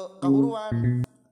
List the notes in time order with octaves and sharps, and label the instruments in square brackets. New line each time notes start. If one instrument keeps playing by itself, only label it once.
[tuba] C#3
[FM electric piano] A#2
B2